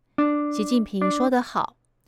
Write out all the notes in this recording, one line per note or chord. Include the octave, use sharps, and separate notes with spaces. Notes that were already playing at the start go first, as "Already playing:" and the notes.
D4
D4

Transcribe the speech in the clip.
习近平说得好